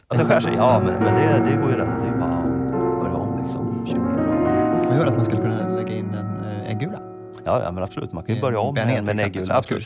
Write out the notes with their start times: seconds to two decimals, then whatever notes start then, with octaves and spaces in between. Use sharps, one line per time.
0.15 A#1
0.44 A#1
0.72 F#3
1.01 A2 F#4 A#4
1.30 A#1
1.58 A#1
1.87 C2
2.15 C3
2.44 C2
2.72 F#3 F4 A4
3.01 C2
3.30 C2
3.59 A#1
3.88 A#1 C4
4.04 C#4
4.16 A#1 D#4
4.31 F4
4.44 A#1 D#4 F#4
4.73 F3
5.02 A2
5.31 F#3
5.60 F#3